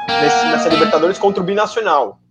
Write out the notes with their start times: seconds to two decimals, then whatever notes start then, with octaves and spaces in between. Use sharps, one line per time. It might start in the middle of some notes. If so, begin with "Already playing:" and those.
Already playing: G#5
0.09 A#3 G5
0.24 F#5
0.40 F5
0.55 D#5
0.70 A3 E5